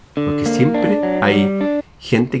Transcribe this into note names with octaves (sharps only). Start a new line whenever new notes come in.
D3
A#3
D4
F#3
G3
D4